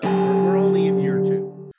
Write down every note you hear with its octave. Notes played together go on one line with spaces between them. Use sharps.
D3 F#3 G4 G#5